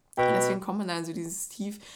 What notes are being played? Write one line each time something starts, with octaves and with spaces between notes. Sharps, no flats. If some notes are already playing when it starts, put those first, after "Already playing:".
B2 G5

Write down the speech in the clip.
Und deswegen kommt man dann so dieses Tief,